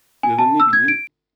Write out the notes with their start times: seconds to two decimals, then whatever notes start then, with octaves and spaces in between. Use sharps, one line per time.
0.23 G#5
0.39 A5
0.60 E6
0.73 G#6
0.88 D7